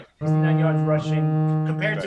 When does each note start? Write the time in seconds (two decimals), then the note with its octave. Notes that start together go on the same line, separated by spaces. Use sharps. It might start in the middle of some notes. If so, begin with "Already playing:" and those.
0.23 D#3
1.04 D#3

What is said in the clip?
like 69 yards rushing compared right.